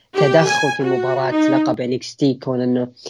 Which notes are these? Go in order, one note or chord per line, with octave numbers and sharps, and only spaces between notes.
G4
G#5
F#4
D#4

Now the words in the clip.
تدخل في مباراة لقب NXT كون إنه